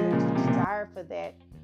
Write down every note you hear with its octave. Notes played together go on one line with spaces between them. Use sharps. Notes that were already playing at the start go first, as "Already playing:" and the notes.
Already playing: F3 G#3
A#2 C#3
C3
A#2